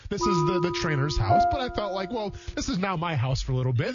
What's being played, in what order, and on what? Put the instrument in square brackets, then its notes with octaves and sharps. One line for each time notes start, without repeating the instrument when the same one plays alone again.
[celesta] F4 B5 D#6
[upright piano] F5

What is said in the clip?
This is the the trainer's house. But I felt like, well, this is now my house for a little You're bit.